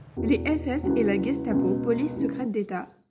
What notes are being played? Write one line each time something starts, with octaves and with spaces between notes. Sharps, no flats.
E2 F#4
B2
C#2 C#3 E3 F#4
C#2 B2
C#2 C#3 E3 E4